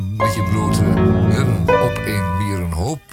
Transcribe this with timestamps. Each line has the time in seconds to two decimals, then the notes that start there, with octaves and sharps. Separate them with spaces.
0.20 A1 F#2 C#5 C6
0.97 F#3
1.68 B4 D5